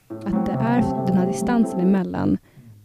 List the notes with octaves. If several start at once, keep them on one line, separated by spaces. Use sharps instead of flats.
A2
F#3 C4
C3
F#3 A3 C4 G4
C3
F#3 A3 C4 G4
F#3
C4 E4 A4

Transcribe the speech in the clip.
Att det är den här distansen emellan